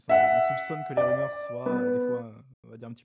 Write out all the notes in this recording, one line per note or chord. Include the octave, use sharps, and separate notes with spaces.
E5 F#5
D5
B3